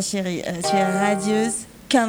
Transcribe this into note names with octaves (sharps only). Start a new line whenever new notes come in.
D#3 G4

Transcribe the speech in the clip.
chérie. Euh, tu es radieuse comme